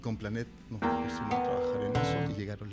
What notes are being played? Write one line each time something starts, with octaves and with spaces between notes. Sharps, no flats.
E2 A#3 G5
B3 B4
D#1 D3 C#4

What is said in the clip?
con Planet nos pusimos a trabajar en eso y llegaron